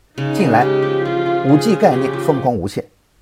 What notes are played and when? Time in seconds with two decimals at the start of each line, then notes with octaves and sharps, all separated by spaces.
0.18 C#3 D#4
0.39 G#3
0.61 G#3 G4
0.82 F3
1.04 F3 F4
1.26 F3
1.49 C#3 G#4
1.70 F3
1.91 C#3 G4
2.13 F3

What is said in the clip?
近来，5G 概念风光无限，